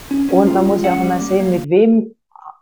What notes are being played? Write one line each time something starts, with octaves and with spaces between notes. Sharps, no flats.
C#4
C#4
F4
G#3
C#4 E5 F#5
G3
A#3
A#3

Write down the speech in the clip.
Und man muss ja auch immer sehen, mit wem